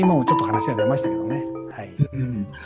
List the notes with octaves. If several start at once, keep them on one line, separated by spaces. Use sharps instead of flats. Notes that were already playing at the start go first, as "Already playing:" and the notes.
E4 A5
E4 B5
A4 A#5
C5
E4
E4
A4